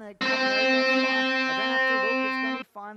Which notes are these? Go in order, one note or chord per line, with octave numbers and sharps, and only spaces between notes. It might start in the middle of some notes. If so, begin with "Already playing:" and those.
C4 C5